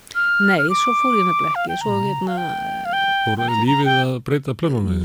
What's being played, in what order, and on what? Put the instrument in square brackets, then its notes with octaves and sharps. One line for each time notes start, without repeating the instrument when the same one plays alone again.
[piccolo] F6
F6
D6
F5
G5
A#5
F5
G5
F5
G5
G5
A#5
A#5
G5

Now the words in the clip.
Nei, svo fór ég nefnilega ekki, svo hérna, eh, Fór lífið að breyta plönunum?